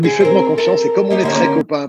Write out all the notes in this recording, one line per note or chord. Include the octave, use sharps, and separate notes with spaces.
D3 G#4
C4 A#4
A4 A#4
A#3 D#4 G4
D3 A#3 C#4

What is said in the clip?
dit, faites-moi confiance. Et comme on est très copains